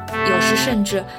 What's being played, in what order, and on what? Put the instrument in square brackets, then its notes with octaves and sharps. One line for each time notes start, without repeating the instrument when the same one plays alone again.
[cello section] C3 [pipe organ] A3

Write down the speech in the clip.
有时甚至